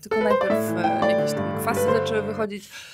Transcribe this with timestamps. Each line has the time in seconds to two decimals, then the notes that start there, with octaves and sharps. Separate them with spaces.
0.11 A4
0.21 B4
0.30 C5
0.41 D5
0.50 A2 E5
0.67 E3
0.84 E3 G5
1.02 A2 D5
1.18 D3
1.37 G2
1.54 D3
1.71 G2
1.76 B4
1.87 D3 C5